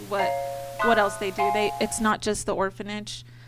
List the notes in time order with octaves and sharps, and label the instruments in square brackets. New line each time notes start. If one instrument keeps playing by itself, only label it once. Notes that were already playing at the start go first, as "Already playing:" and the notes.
[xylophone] C#5 F5 A#5
E5 A5 C6 D#6 F#6
F5 G#5 C6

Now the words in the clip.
what what else they do. They it's not just the orphanage.